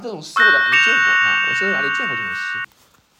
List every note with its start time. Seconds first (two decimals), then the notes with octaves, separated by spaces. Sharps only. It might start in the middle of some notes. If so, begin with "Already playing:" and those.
0.36 C#6 E6 F#6 G6 A#6
0.72 D6 A#6 C#7 E7 F7